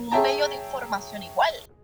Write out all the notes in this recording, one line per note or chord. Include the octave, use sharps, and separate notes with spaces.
G#4 C#5 E5 G5 A5 A#5